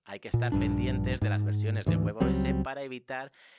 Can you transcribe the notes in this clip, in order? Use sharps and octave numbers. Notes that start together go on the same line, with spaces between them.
A#2
A#1 G2 D4
G#2
D2 G#2 E3
C#2 F#3 G3 C4